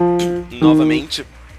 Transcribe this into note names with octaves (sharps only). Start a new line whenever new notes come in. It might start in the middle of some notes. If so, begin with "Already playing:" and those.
Already playing: F3
D#3